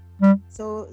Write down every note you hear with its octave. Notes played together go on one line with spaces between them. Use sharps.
G3